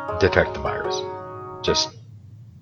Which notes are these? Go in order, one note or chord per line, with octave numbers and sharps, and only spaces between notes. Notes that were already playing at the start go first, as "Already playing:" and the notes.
Already playing: C#4 D#4
G#3
F#3
G#3
G#3 G#4
F#3 F#4
D#4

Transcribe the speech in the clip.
detect the virus. Just,